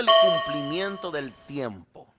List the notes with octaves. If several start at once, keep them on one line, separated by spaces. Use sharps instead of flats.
E5 C#6 F#7 G7